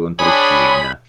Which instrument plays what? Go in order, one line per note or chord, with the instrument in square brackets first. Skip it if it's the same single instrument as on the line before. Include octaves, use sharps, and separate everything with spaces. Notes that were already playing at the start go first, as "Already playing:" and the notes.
[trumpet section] C4 D4 G#4 [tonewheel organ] C#5 G#5 D#6 [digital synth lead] B5